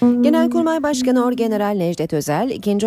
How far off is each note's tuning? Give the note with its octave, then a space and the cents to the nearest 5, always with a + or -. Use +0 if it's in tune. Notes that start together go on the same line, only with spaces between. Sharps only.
B3 -30
B3 +45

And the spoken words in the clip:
Genelkurmay Başkanı Orgeneral Necdet Özel, 2.